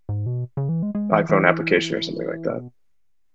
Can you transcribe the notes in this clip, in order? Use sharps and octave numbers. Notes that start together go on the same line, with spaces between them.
G#2
B2
C#3
E3
G#3
G#3
E3
E3
B2